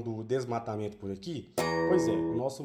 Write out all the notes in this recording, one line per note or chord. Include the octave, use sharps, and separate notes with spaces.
E2 E3 A#5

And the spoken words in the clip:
do desmatamento por aqui? Pois é, o nosso